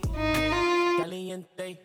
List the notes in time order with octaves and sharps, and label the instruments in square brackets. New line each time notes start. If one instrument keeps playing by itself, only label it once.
[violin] D#4
F4